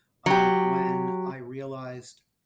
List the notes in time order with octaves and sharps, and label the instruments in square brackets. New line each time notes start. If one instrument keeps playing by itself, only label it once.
[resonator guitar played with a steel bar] F#3 G4